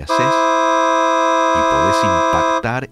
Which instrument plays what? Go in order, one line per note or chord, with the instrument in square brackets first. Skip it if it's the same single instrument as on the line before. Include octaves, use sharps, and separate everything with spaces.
[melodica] E4 C5 D6 D#6